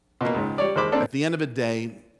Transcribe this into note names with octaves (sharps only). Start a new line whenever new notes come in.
B2 A#3
C#2 G#2
G3 C#5 D5
D#2 G#3 C5 B5 D6
A#3 C4 D4 A4 D5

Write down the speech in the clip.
at the end of a day,